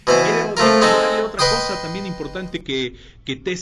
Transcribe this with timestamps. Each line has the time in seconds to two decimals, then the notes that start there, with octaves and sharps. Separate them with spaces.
0.07 B2 E3 C5
0.57 F3 A3 F4 A#4
0.82 G#3 C4 D#4 A4
1.39 B4 D#5 G5 C6 D#6